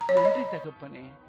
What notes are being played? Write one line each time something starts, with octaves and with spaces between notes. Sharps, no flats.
A#5
C#5
B5
D#5